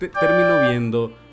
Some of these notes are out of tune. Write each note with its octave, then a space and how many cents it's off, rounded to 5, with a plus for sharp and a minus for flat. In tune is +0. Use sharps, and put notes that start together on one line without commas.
D5 -5 G5 +15